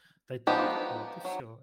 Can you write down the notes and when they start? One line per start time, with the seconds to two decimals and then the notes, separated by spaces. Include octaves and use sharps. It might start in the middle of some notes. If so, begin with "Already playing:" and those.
0.47 F3 G#3 B3 D#4 G4
1.25 F#3